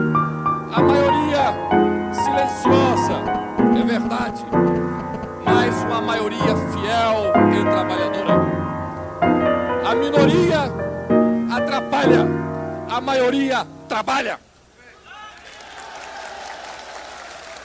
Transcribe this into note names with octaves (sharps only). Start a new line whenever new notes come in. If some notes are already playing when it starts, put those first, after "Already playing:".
Already playing: D#2 D#3 F#3 A#3 F6
D6
D6
F#1 F2 D3 F3 B5
A#5
G#5
F2 F3 G#3 D#4 F#5
A#5
G#5
F#5
G#5
G#1 G#2 F3 B3 B5
A#5
F#5
A#2 G#3 B3
F2 D3 F3 B3 D4
A#1 G#2 F#3 F#5
F#1 F2 D3
D#5
G#2 F3 G#3 B3 F5
D#5
D5
F#1 F2 D#3 F#3 D#5
F2 F3 B3 D#4 F5
D#5
D5
B4
A#4
F1 D#2 D#3 G#3 A#4
D5
A#2 F#3 A#3 D#4 D#5
D5
F#2 D#3 A#3 F4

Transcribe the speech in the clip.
A maioria silenciosa, é verdade, mas uma maioria fiel e trabalhadora. A minoria atrapalha, a maioria trabalha.